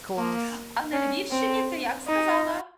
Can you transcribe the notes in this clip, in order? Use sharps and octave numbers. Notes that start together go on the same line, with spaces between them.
A#3
C#4
C4
D#4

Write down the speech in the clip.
Клас. А на Львівщині ти як сказала?